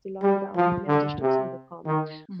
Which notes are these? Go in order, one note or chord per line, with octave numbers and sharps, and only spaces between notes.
G3
F3
D3
C3
D#3